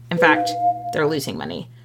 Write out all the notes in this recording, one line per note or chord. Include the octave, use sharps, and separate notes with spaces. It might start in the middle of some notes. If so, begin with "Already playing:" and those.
B4
D#4
F5